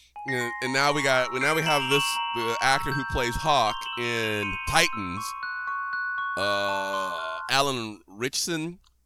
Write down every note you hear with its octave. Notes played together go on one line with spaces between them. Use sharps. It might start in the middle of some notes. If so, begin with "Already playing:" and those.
G#5
A#6 C7
C6
A#5
C#6
E6
G6 C7 D7
A#5 E7 F#7
F7
C#6 E7 F#7
A#5
C#6
E6
G6
A#5
C#6
C6 F7 G7
E7 F#7
E6
D#7 F7
G6
D#7 F7
C6 C#7 D#7
C6
E6
C#6
F#6
C#6
F#6
C#6
F#6
A5
C6
F6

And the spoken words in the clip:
and now we got now we have this the actor who plays Hawk in Titans. Uh, Alan Ritchson